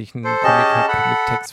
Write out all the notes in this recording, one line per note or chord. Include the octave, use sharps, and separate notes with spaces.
A4 C5
C#4 G4 G#4 D#5 A5
A4 F#5 B5